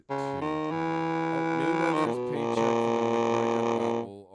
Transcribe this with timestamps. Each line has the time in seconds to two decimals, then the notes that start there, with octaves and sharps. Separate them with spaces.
0.10 C#3
0.41 D#3
0.71 E3
1.94 D#3
2.06 A#2
2.15 B2
2.35 A#2
2.56 A#2
3.79 A#2